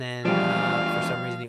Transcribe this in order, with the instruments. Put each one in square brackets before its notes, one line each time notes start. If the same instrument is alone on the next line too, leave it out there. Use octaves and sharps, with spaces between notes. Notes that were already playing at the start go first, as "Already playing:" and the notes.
[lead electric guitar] E2 D4 [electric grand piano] F3 G3 [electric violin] F5